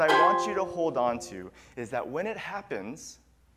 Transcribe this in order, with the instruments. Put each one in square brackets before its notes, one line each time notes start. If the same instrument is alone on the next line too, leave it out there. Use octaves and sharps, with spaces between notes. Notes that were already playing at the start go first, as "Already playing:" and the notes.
[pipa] F3 G4 G#5 C6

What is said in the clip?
I want you to hold on to is that when it happens,